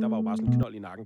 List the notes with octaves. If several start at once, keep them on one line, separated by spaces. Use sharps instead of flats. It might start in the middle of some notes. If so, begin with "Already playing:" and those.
Already playing: A3
B2